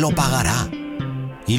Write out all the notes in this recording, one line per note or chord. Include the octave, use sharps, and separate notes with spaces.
D#1 E3 F3 A3
D4
C3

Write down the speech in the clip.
lo pagará. Y